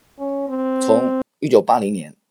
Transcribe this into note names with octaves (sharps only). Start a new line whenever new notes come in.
C#4
C4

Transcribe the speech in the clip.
从一九八零年